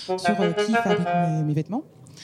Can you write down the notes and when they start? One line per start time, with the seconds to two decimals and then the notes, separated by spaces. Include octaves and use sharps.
0.09 F#3
0.25 F3
0.41 G#3
0.57 G#3
0.73 A#3
0.89 G#3
1.05 F3